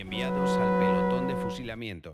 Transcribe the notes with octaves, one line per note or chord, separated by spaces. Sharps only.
F#3 B4